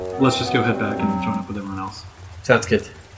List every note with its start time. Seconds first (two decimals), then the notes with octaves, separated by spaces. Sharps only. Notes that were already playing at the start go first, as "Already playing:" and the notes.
Already playing: F#2
0.12 B3
0.19 E3 C4
0.45 F#2 B3
0.71 G2 C4
0.98 F#3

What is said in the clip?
Let's just go head back and join up with everyone else. Sounds good.